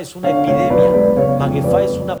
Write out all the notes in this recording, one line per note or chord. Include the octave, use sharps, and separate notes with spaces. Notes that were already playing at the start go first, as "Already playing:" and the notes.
D3 C#5 F5
F1 C#5 F5
B1 B4 D5
G#3 B4 D5
C#3 C#5 F5
F2
F2 B4 D5
F2